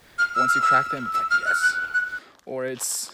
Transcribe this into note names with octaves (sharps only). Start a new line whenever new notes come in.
F6
E6
F6
E6
E6
F6
F#6
F#6
F#6